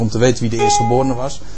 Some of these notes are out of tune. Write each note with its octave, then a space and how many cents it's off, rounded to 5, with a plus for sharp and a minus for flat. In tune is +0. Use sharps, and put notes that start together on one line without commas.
G#4 -15